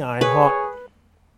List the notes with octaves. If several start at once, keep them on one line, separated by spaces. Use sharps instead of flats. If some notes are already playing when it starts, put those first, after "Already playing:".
G#4 B4 C#5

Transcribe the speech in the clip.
egen hånd.